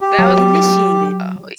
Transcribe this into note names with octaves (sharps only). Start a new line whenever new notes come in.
G4
F#3